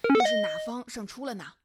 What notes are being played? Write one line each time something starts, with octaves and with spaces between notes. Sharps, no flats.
A#4
C#4
A4
F#5
D#5